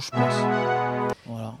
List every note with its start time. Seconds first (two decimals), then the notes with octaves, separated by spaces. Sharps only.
0.12 B2 G#3 B3 E5
0.51 F#5